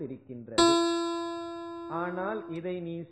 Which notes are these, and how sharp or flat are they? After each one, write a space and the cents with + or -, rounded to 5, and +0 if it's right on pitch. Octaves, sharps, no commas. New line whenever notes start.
E4 +45